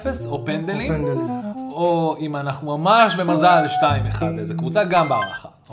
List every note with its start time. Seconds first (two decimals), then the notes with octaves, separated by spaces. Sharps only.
0.04 D#2
0.19 A#2
0.48 G3
0.62 E3
0.80 C#2
1.02 B4
1.15 E4
1.28 B3
1.42 G#3
1.54 C4
2.99 G#6
3.28 D#4
3.50 F#5
3.90 G#1
4.22 E3
4.97 C6
5.22 G6